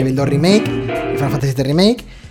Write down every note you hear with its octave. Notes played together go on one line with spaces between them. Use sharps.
B2 D3 E3
A3 B3 C#4 D4 F#4
A#2 G4
D#4 F4 A#4 B4 E5 F5
G4
F3 G#3 D4 E4 F4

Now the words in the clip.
Evil 2 Remake y Final Fantasy VII Remake.